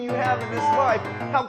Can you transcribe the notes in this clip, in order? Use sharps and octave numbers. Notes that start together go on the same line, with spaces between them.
A#2 G3
G2 A#2
A#3
A2
G#2 D4
G2 G3
G2 B2
G#2 C4
A#2 D#4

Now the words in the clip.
you have in this life, how